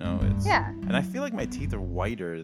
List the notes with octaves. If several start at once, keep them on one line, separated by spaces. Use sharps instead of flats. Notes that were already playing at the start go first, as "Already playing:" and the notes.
F2 G#3
D2 G2
E4
F#3
B3
F#1 F#2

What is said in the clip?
know, it's Yeah. And I feel like my teeth are whiter